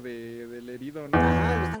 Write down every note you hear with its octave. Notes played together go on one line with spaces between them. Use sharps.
E2